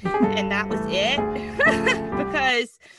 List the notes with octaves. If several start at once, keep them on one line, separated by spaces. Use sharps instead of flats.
G4
G#4
G2 A4
E3 A3
D2 G#4
C#3 F3 A3
C2 G4